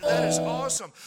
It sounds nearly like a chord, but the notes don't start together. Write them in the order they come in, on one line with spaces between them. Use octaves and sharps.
D4 E3 A3 B3 D#4